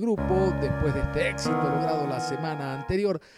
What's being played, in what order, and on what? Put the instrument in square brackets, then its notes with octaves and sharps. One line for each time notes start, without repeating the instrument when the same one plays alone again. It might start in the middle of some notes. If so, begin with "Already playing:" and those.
[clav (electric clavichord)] C#2 [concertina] F4 A#4 G#5 [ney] D5
[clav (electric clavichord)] D#3 E3 [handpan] B3 [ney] F#5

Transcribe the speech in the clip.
grupo después de este éxito logrado la semana anterior.